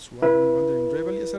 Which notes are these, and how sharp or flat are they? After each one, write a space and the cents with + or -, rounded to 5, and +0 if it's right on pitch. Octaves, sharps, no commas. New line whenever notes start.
E4 +20 B4 -30 E5 +0